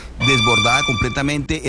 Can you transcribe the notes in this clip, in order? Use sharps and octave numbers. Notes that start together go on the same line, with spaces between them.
D6